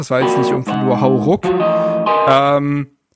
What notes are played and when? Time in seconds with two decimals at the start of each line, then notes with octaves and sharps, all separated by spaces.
0.21 F2 A#3 F#4 D5 G5 B5
0.67 G#2 C5 F#5
1.44 F3 F#3 F4 F#4
1.60 A2 E3 F3 D#5
2.06 A#4 B4 D#5 G#5 C6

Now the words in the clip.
Das war jetzt nicht irgendwie nur Hau ruck. Ähm,